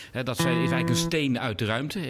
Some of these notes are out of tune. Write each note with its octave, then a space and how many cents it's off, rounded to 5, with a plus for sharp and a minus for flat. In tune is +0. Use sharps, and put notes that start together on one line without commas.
E3 +25